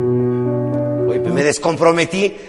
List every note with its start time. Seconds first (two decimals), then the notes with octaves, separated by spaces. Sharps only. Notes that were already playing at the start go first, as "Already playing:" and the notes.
Already playing: B2
0.20 F#4
0.46 D4
0.72 D4
0.98 F#4
1.25 F3